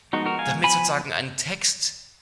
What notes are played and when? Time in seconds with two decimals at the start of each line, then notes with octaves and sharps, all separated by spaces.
0.13 F3 G#3 B3 D#4 F#4
0.26 F#4 A#4
0.39 F5 G#5
0.64 F3 B3 G#5 B5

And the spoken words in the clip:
damit sozusagen ein Text